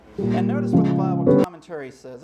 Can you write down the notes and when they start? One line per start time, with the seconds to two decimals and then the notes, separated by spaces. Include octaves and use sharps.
0.18 A#2 G3
0.73 C#3 F3 G#3
1.26 D3 G3 B3 C#4